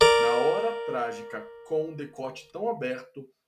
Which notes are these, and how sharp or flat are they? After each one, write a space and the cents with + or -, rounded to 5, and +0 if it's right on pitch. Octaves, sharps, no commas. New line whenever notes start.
A#4 +0 D5 +0